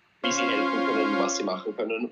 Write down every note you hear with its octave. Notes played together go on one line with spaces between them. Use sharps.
C#4 F4 C5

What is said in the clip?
wie sie helfen können und was sie machen können.